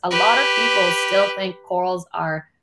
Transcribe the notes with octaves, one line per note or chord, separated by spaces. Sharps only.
G4 B4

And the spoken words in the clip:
A lot of people still think corals are